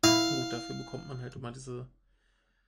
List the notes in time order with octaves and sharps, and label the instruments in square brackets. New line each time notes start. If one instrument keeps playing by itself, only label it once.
[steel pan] E4 [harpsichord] F5